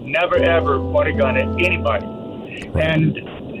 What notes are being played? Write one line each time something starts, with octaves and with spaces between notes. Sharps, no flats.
F2 C4 G4 B4
A3 A4